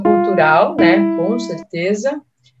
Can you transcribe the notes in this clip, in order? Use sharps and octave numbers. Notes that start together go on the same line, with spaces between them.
F4
E4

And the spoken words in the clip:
cultural, né, com certeza,